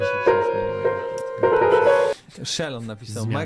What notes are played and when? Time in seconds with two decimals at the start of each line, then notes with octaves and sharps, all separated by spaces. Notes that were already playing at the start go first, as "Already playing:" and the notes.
Already playing: B4 C#5
0.26 A#4 C5
0.85 A#4 C5
1.43 A#4 C5
1.52 A4 B4
1.61 G#4 A#4
1.72 A4 B4
1.85 B4 C#5